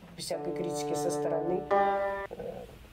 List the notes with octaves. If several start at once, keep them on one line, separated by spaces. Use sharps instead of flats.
D3
G3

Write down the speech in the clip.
всякой критики со стороны э,